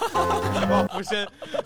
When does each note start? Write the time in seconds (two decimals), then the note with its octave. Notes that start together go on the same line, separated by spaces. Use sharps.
0.14 F2 C5 F5 G#5 C6
0.42 G2
0.60 F2
0.69 C5 D#5 G#5 C#6